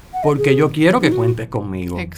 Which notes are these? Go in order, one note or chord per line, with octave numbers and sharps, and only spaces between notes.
F#5
D#5
G#4
D#4
F#4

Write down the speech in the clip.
porque yo quiero que cuentes conmigo.